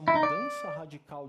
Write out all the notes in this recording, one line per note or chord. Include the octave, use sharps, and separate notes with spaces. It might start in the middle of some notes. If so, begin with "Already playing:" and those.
E4
D#4
D5